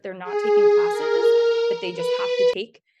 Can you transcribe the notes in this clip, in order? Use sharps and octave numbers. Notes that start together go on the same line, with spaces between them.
G#4
G#4
A#4
B4